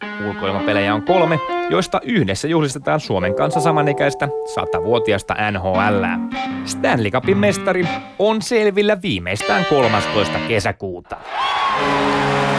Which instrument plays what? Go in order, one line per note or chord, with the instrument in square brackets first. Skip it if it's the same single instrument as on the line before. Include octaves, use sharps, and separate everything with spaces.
[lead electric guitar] G#3
D4
F4
C5
F4
[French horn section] C3 E3 G4 [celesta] C5
[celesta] F#5 A5
[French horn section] A4
[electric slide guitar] A#3 C#4
C4 C#4 G5
G2 C4
G#2 B2
G3
G#2 C4 C#4 D5 G5
[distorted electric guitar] G4 [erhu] D5
[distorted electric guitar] D#2